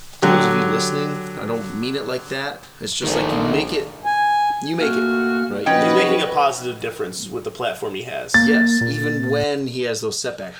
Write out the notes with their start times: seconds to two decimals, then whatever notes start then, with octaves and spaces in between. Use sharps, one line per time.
0.22 D3 F#3 G4
3.04 A#1 D#3 A3
4.05 G#5
4.80 A#2 A3 A#3 F#4 F6
5.66 F3 C#4 D#4 F#4 B4 D#5 G5
8.34 A#3 A6
8.81 A#2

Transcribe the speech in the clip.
to those of you listening, I don't mean it like that. It's just like you make it, you make it, right? You he's making it- a positive difference with the platform he has. yes, even when he has those setbacks.